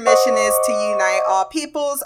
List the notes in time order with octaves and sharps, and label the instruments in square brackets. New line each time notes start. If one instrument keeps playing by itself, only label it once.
[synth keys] C5 D#5 F#5 C#6 D6